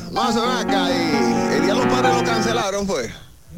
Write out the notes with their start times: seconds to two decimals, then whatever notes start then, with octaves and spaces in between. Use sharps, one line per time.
0.16 G5
0.23 A#3 G#5
0.46 F#3
0.68 C#4 G5
0.91 B2
1.13 A#3 G#5
1.36 F#3
1.59 C#4
1.82 B2
2.04 F3 G5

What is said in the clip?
Mazo, ven acá y el día los padres lo cancelaron, pues.